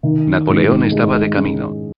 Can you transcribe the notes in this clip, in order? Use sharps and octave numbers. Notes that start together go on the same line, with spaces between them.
D#3
G#2
G#3
C#4